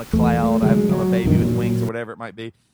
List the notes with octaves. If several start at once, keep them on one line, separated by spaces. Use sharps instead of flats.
E2 A3
A3
D3 F#3 G#3
F#3
B1 E2 G2 D#3
A#2 F#3